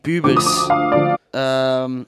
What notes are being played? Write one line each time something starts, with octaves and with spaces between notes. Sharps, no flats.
D2 D3 F3 D6
D#6
D6
F5
D3 F3 D5